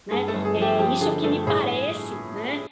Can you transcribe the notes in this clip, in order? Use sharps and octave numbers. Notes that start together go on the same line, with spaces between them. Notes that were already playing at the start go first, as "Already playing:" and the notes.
G2 G#4
A3 A4
G1
G#4
F3
G4
F3 G4
D3 G#4
G2 A3 A4
A2 G#4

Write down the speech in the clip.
Né? É, isso é o que me parece, né?